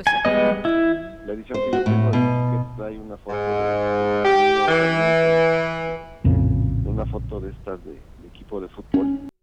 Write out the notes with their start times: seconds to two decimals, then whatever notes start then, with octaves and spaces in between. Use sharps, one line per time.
0.07 G#5
0.25 G3 G#3 B3 D#5
0.65 E4
1.54 C5
1.73 F#4
1.86 A2
2.13 B2
3.29 G#2
4.23 G4
4.67 E3
6.24 A#1 F2 A2 C#3
8.94 C#4